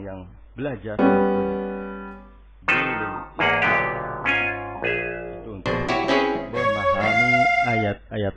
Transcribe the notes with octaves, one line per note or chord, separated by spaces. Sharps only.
G3 B3 C#4
D#3 F3 D#4 A4 B4 C5
E2 G#2 A#3 G#4 F#5
B1 A#2 D3 B3 G4
G#2 C#4 F4 G#5
A#1 G#4 E5
A#1 B2 D4 C5
E4 F#4 G4 C#5
C4 C#4 E4 G#4 B4 C#5
C#5
F5